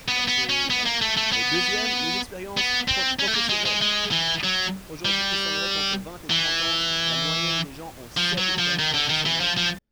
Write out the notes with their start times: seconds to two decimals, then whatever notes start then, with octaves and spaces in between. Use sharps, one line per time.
0.08 B3
0.28 B3
0.49 C#4
0.70 B3
0.86 A#3
1.02 A3
1.17 A3
1.32 B3
2.57 B3
2.88 C4
3.19 C#4
3.28 A3
3.34 A#3
3.49 G#3
3.65 G#3
3.82 G#3
4.11 E3
4.44 F#3
5.05 G3
6.30 E3
8.17 F3
8.38 F#3
8.59 F3
8.79 D#3
8.94 D3
9.09 D#3
9.26 E3
9.40 F3
9.57 F3